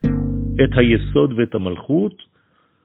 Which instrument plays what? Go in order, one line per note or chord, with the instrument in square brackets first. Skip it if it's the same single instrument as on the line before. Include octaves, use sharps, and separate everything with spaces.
[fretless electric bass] G1 D3 A#3 C4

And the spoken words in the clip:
את היסוד ואת המלכות,